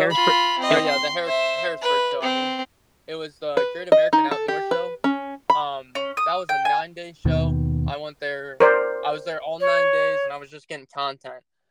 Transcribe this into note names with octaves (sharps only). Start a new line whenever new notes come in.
F4 B5
C4 D#5
C6
C5 E5
B4
C4
B4
D#5
D#4
A4
G4
B4
C#4
B5
C#4
D#6
G5
G#5
D#2 B2 D#3 B3
A#4 C5 D5
C#5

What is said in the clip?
Harrisburg. Oh Yep. yeah, the Harris- Harrisburg show. I mean, it was the Great American Outdoor Show. Um, that was a nine day show. I went there. I was there all nine days, and I was just getting content.